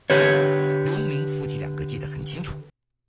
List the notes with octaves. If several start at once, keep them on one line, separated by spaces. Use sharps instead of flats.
D3 G4 B4 C#5